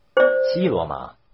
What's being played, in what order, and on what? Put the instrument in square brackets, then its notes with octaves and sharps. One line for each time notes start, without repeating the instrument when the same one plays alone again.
[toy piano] C5 D5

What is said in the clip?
西罗马。